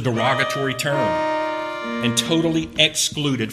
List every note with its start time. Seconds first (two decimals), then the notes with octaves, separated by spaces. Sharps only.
0.14 D5 D#5
0.91 D#4 F4 D5
1.81 A#3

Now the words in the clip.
derogatory term and totally excluded